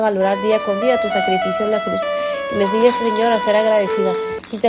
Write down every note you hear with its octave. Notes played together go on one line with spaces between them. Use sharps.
B4
D5
E5
F#5
E5
E5
D5
C#5
B4
A4